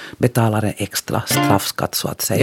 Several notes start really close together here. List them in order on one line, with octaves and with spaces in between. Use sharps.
D4 C#3 F4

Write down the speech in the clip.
betalar en extra straffskatt så att säga.